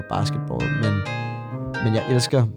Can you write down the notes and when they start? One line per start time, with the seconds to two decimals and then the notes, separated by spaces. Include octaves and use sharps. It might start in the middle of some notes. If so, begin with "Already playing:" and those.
Already playing: C5 D#5
0.15 D3
0.60 D3 C5 D#5
0.83 A#4 D5
1.05 A#2 G#4 C5
1.51 C3
1.74 G4 A#4
1.97 D#3 G#4 C5